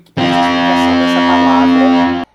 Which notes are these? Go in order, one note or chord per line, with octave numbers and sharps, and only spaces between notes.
C4 F4